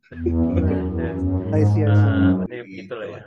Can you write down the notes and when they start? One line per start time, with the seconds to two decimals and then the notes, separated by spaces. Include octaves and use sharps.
0.14 E2
0.45 F#2
0.77 E2
1.08 F#2
1.39 G#2
1.70 G#2
2.02 F#2